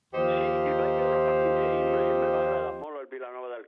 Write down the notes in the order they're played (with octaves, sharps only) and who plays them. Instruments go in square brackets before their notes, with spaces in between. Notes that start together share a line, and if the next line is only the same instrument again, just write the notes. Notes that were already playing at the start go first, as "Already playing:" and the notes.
[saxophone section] D#2 F3 D#4 F4 G4 C5